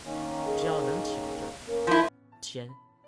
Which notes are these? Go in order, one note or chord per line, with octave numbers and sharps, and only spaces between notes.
D#3 A#3 C#4
G#4
A#3 C#4 A#4
D#3 F3 E4